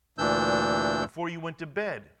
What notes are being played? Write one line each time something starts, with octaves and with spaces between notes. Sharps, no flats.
D2 A#2 E3 D4 E6 G6